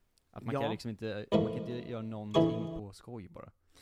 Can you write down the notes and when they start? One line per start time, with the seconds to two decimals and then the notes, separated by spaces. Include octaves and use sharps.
1.32 E2 G#2 D#3 F3 A3 A#3
2.34 A#1 D3 E3 E4 G#4 C#6